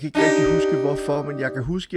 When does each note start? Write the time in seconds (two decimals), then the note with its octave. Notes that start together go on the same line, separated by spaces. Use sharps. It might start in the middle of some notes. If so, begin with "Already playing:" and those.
0.15 D4 D#4 G4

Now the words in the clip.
kan ikke rigtig huske hvorfor, men jeg kan huske,